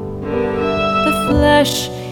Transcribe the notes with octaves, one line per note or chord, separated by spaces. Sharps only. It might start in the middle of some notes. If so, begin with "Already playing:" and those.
D3 A#4
E5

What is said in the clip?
the flesh